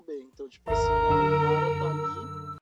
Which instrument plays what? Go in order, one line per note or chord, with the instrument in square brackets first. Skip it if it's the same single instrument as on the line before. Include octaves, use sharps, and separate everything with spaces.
[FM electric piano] G1 D#2 E5 [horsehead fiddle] A#4
[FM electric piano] F#2 D3 E6